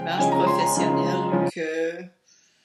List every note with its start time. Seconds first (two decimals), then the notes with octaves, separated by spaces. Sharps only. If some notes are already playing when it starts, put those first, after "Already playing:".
Already playing: C#3 G#3 C#4 G5
0.18 C#3 F3 G#3 C#4 G#5
0.32 A#5
0.47 C6
0.60 A#5
0.76 C#3 F3 G#3 C#4
1.32 C#3 F3 G#3 C#4